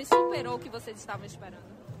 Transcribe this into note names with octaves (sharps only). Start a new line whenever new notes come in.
F4 B4